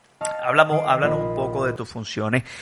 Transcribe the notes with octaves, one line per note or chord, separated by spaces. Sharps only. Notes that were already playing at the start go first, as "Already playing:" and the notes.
D#5 F5 A5 C#6 F6
D#3 D#6 C7 D7
A#1 A#3 F4 D#5 B5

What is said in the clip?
Hablamos, háblanos un poco de tus funciones